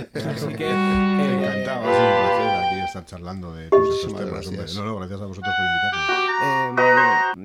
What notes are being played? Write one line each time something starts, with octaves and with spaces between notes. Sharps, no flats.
A2
G3 F#4
D#5
A#2 F4 G4 B4 A5 B5
G5
G4 D#5
F#5
G4
F#4 D6
A#5
F#4 B4 D#5 A#5
C5